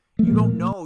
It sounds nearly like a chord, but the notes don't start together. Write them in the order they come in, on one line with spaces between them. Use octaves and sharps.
A3 F3 A#3 A#2